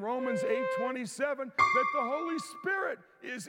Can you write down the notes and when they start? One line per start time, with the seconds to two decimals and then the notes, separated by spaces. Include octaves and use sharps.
0.20 C5
1.59 C#6 D6 C7